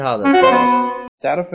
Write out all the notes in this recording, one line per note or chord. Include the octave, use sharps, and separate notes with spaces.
C#4
F#4
C5
B3